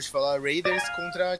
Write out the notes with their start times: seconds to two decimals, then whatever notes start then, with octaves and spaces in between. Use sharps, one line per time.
0.65 D5
0.72 A#5
0.78 G#5
0.84 F5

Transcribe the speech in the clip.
de falar Raiders contra